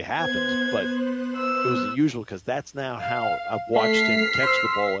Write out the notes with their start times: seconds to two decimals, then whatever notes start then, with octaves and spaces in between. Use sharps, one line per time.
0.15 B3 C5 F#6 G#6
1.37 E6
3.01 F5
3.76 A3 F6 B6 C7
4.43 C5 C6 E6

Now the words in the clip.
happens, but it was unusual because that's now how I've watched him catch the ball